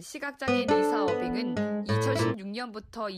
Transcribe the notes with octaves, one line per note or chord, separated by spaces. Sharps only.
B3
D4 A4
B3
G#3
A2
A#2 E4